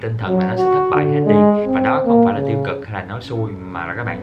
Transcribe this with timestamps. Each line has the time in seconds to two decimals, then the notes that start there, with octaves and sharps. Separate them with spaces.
0.28 F#3
0.57 F#4
0.95 D3
1.26 G#3
1.65 C4
2.06 A#3
2.36 C#3